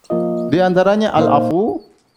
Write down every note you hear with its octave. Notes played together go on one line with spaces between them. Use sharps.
F3 A#3 F4 D#5
A#2 A#3 D#4 C5 F5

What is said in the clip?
Di antaranya al-afu